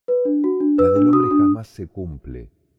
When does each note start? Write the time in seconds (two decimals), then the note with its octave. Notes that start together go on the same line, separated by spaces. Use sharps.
0.08 B4
0.25 D4
0.44 F#4
0.60 D4
0.78 B4 E6
0.96 D4
1.13 F#4 D#6
1.31 D4